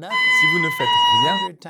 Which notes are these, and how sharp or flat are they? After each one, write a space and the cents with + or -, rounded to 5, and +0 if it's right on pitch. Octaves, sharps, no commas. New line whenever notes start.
B5 +40
B5 -45